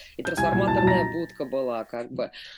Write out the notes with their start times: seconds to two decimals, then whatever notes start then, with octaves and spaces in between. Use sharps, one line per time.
0.25 G6
0.37 C2 G#5 G#6
0.52 A#2 F#3 G#5 G#6
0.67 C2 A5 A6
0.77 A5 A6
0.83 A#2 F#3 A#5 A#6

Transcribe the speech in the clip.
и трансформаторная будка была, как бы.